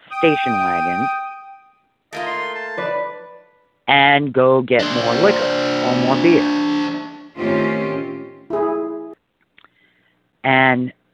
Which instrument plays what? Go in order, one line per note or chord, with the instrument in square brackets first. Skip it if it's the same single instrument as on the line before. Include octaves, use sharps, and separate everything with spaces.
[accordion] G5 D#6
[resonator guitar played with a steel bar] A3 A#3 F4 [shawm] D#5
[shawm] C6
A5
[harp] B4 D5
[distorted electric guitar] D4 C5
[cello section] A2 D#3 C4 C#4 F4 G4
[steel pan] E4 G#4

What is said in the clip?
station wagon and go get more liquor or more beer. And